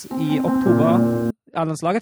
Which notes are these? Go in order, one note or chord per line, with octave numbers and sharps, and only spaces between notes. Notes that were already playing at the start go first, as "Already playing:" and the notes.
C4
C4
C4
A#2
A#2
A#2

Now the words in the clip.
i oktober. A-landslaget